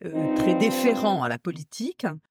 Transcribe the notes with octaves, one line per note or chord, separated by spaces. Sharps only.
G2 F3 C4 D#4